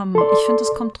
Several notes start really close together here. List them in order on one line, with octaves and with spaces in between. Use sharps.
A4 C6 D5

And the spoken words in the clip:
ähm, ich finde, es kommt